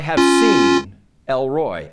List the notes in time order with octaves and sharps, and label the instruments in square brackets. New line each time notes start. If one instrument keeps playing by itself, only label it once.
[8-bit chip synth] C#4 F4